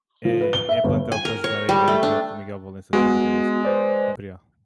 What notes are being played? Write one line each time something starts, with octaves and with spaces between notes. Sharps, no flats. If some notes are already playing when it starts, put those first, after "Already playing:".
F3
B4
G7
E5
G1
G#5
A#4
C#5
G3
A3
D4
G#3 B3 F#4
B4 C5 D5